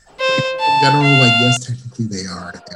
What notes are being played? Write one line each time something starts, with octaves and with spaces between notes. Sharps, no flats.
C5
A5
F5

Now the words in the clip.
In general, like yes, technically they are